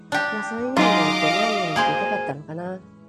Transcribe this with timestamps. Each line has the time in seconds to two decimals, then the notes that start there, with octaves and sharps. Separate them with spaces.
0.12 D4 G4
0.77 F#3 G#3 D#4 F4 D#5 F5 D6
1.76 A#3 G#4 C5